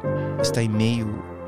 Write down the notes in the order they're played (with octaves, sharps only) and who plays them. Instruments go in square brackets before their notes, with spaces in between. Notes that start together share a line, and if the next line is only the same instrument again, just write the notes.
[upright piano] G1 G2 G3 C5
A#4 C#5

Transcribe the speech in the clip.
está em meio